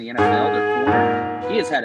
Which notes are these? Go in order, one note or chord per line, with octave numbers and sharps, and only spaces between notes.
G#2 G#4
A#4
G#4
G#2
A#2 A#4
B4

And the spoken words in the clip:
the NFL. Their corner, he has had